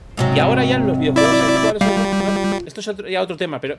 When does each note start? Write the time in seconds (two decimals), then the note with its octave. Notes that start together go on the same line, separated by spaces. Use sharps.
0.17 G#2 C3 F#3
1.16 E4 D5
1.81 G3 F4